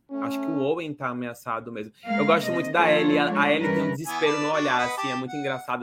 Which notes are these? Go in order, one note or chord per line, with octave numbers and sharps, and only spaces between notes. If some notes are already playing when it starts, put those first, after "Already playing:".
A3 C#4
G#3 A#3 F5
C3 D#5
F3 A#3 D4 F4 A4 C#5
G#3 A3 D4 C#5
G2 E3 G3 C#4 A#4 B4
E3 B3 G#5
B4 D5 A5
D4 F#4
B4 D#5 F#5
G4 G5 A5
F#5